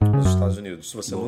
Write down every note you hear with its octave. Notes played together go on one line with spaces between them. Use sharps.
G#2
C#3
F#2